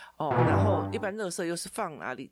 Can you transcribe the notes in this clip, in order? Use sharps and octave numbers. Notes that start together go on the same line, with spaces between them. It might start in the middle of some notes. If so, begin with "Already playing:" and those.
B2
E3
G2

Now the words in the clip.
哦，然后一般垃圾又是放哪里？